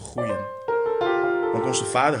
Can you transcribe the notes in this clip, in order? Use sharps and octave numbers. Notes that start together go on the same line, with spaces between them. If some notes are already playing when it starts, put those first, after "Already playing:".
D5
C5
A#4
A4
F4
G4
F4
A4
A4
G4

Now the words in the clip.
groeien. Want onze Vader